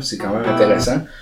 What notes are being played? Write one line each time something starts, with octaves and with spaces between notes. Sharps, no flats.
F#3
B2 G3 E4 G5